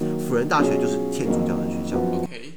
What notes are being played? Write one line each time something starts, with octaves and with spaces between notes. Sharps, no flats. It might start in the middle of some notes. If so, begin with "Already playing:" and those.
Already playing: D#3 F#3 A#3 D#4
B2 F#3 C#4 F4 G#4
F2 D#3 F#3 A#3
F#2 F3 B3 F#4